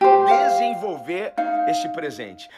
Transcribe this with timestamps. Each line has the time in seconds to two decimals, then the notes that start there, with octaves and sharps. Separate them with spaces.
0.01 G4 C5
0.31 F5
1.38 D#4 F5